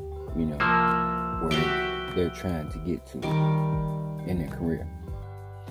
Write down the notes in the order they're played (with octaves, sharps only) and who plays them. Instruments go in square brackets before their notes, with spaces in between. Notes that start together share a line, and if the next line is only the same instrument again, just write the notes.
[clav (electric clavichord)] F3 A#3 [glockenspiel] E6 E7
[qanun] F#4 G4 E5 [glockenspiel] D7 G7
[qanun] D#3 G3 D6